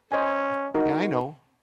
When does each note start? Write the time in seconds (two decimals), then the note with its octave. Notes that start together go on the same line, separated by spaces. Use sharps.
0.12 C#4 C5 D#5 G#5
0.74 D#4 F#4 A#4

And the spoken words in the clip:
Yeah, I know.